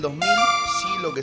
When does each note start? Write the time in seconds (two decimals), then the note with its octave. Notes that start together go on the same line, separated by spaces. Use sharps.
0.22 F5
0.38 D6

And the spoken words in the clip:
2000 sí lo que